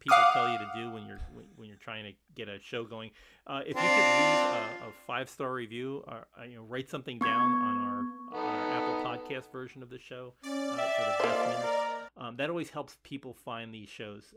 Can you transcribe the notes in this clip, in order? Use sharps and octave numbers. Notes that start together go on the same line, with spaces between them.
F5 F#5 D6 D#6 F6
C4 D4 F4
B3 C#6 G#6
B3 D#4 A4
C#4 D5
E5 G5
A#3 F4 C5 D#5
A#4